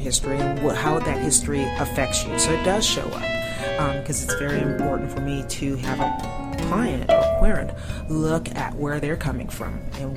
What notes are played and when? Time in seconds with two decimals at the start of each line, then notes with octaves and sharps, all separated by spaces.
0.24 A4
0.40 F4
0.56 A3
0.86 F#4
1.00 B3
1.15 G4
1.53 B4 G#5
1.97 D#5
2.27 E4 A#4
2.86 F4
3.20 E5
3.57 G4 C#5
4.28 B4 F6 G6 G#6
4.53 C3 F3 F#3 G#3
4.79 C#4 F4 F5
5.83 A3 C4 D4
5.99 F#5 G5 A5
6.19 A#2 C#5
6.38 C#4
6.58 E3 G#3
6.82 F#4
7.09 D5 E5